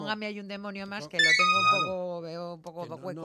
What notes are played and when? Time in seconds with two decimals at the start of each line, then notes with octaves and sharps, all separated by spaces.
1.19 A6
1.24 C#7
1.29 B6
1.34 C#7
1.39 D#6